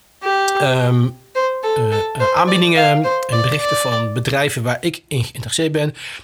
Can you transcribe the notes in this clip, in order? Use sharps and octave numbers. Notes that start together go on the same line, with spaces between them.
G4
C5
A4
A4
C5
D5
F5
C5
D5
D5